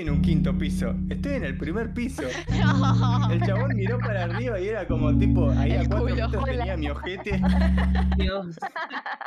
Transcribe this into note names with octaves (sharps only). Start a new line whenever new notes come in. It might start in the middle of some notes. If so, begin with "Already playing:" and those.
F1 D#2 D#3 F#3
A#1 A#2 F#3 C#4
C#2 B2 A#3 C#4
C#2 C#3 F#3